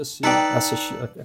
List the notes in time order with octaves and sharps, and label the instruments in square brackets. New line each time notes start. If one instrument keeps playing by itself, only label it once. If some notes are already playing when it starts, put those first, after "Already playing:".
[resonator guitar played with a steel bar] D#4 G5 [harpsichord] A4 B4 D5